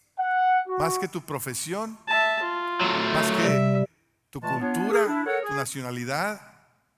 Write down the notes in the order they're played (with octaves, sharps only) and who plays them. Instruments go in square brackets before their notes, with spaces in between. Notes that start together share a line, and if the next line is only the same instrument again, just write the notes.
[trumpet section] F#5
F#4
[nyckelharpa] E5 A5
F4
[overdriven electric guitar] F#3 A3
[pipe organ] C3 G3 [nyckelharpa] E5
[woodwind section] A#2 E3 G#3 A3 A5
B3 D4 F4 C#5
G#4 A4
D4 E4
A4 A#4 C#5 F#5
G#4